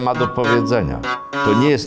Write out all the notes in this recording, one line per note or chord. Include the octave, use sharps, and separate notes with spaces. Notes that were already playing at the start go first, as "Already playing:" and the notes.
D#3
C#3
B2
C#3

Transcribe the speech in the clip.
ma do powiedzenia. To nie jest